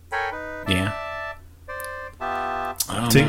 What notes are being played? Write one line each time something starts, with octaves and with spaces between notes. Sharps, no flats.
A4 A#4 C#5 G5 G#5 B5
D#4 B4
D5 E5 A5
C5 D5
B3 F4 G4 E5 A5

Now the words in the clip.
Yeah. I know.